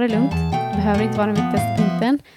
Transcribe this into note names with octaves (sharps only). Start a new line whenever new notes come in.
E3 G3 F5
E2 A5
B2 A3 G5
E2
B2 A3
A2
F3 B3
A2 F5
F3 B3 E5